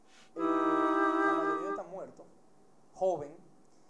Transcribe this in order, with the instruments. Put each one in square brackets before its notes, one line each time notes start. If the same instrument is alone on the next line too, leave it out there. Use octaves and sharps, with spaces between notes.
[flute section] D#4 G4 D#6 [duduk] E4